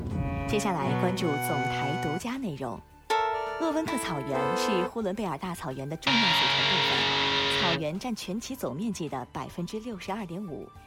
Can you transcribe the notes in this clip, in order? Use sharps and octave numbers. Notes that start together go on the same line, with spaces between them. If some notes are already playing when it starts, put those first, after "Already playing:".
C#3
B2 F#3
B2 F#5
A4 A#4 C#5 E5
D5 F6
E4 A4
B3 A4 C5
C#3 A#4